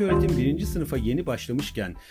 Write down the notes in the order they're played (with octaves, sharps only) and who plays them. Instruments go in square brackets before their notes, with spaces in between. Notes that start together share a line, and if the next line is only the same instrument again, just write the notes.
[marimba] D2 D#3 G3 F4 G4 C6